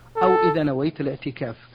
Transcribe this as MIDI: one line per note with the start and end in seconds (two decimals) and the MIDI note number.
0.17 0.51 69